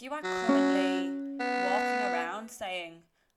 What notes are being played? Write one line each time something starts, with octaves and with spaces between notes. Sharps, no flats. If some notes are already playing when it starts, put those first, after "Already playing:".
F#3
C#4
B3